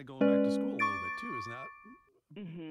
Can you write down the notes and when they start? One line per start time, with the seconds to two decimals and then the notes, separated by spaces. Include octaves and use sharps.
0.21 G#3 C#4 B4 D5
0.79 C#6 D6 A6 D7